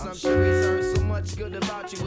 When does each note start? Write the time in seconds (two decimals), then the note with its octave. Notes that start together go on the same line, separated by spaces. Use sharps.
0.23 D4 F#4 C5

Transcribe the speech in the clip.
I'm Sharice. I heard so much good about you.